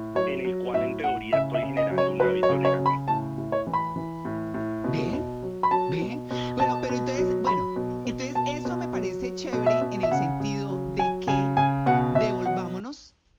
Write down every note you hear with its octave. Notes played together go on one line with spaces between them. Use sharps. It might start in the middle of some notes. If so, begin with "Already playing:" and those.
Already playing: A2
F#3 C#5
F#3
A2 E5
A2 F#5
C#3 E5
E5
C#3
D#5
F#3
C#5
F#3 B4
C#5
C#3
C#5
C#3
B5
A2 A5
A2
C#5
E3
B5
E3
A2
A2
B2
B2
F#3
B5
F#3 A5
B2
B2
B2 A5
B2
F#3
F#3 B5
B2
B2
B2 A5
B2
F#3
F#3
B2
E5
B2
E5
C#3 F#5
C#3
F#3
F#3 G#5
C#3 G#5
C#3 G#5
B2 F#5
B2 E5
F#3 F#5